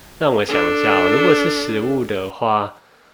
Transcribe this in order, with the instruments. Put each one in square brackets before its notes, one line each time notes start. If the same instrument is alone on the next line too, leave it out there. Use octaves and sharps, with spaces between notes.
[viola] D4 A4